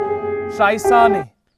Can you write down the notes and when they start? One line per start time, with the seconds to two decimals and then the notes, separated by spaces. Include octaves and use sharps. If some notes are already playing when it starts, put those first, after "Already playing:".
Already playing: G4 G#4
0.84 G4
1.01 G4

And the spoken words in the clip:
Saisani,